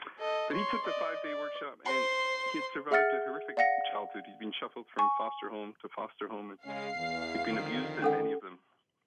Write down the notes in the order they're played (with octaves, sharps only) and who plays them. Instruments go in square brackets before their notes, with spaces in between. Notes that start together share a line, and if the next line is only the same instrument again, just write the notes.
[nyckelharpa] A4 D#5
C#5 C6
D5 D#5
D5
[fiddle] C5 C6
[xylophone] G#4 E5 F#5 F6 A6 C#7
D5 F5 F#5 A#6 C#7
G#5 C#6
[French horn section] C#3 G#3 C#4 [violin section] F5 C7
[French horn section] E2
F2 D3 D#3
[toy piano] C#4 A4 F#5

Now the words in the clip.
But he took the five day workshop and he had survived a horrific childhood. He'd been shuffled from foster home to foster home, and he'd been abused in many of them.